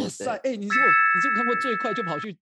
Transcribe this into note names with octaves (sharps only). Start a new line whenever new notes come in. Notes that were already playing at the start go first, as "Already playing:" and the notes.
E6 G#6 A6 B6 C#7 E7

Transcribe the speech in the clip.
哇塞！哎，你是我，你是我看过最快就跑去